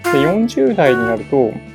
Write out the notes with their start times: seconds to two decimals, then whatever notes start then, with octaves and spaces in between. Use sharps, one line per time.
0.04 F4
0.85 F#4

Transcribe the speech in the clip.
で40代になると、